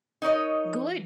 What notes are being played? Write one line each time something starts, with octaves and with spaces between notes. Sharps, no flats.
D#4 A#4 C#5 D#5